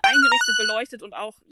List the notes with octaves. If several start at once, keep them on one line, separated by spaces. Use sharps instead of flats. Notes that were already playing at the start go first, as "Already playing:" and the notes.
G5
F#6
F6
A#5
F#6